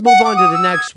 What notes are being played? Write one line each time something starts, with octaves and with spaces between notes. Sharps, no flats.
F#5
D6
D#6
E6
G#6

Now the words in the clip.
move on to the next